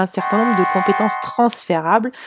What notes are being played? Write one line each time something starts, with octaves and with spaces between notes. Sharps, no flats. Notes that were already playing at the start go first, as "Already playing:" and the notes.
D#5 F#5 G5 A5 C6 C#6